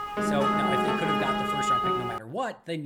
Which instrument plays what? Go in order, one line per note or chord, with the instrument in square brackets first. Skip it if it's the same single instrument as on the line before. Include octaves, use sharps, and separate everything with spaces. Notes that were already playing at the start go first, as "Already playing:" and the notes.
Already playing: [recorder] G#4
[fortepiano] G#3
[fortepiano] A3 [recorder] G#4
[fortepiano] G#3
F#3
G#3
A3
G#3
G#3
F#3